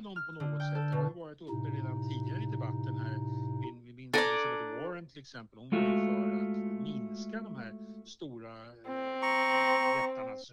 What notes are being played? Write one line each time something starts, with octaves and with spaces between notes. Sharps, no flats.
F6
D3
G5
A4
B2
A2 C3 D#4
D4 A4 D5 G#5 A#5
G#3 A3 F4 F#4
C4
A#5 C#6